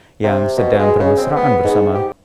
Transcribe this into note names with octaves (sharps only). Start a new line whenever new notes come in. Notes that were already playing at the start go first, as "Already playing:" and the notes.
C3
B2
G#3
C#3
C4
B3
G#2
G4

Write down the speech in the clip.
yang sedang bermesraan bersama